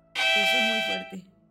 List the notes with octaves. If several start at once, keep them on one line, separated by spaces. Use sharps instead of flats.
E5 G5